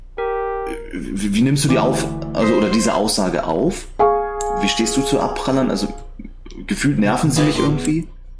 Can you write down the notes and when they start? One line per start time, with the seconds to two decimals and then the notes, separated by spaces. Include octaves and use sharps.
0.18 G4 A#4
1.68 D2 E3 A3 D6
2.42 C5 D#6 A#6 B6
3.99 G#4 F5 G#5 C#6
7.36 E3 G#3 D#4 F4 G4 B4
7.54 A#1 A2 D#3 A#5 C6 D6
7.70 E2